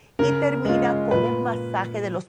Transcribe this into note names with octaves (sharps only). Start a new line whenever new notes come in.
C#3 A#4
G#3 C#4 F4
A#2 B4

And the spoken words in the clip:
y termina con un masaje de los